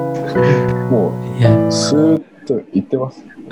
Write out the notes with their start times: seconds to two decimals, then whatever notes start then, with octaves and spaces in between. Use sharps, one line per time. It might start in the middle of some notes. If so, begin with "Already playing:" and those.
Already playing: C#3 E3 B4
0.35 B2 F#3 B4
1.44 A2 E3 D5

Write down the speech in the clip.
もと。いや、う、スーッと言ってます。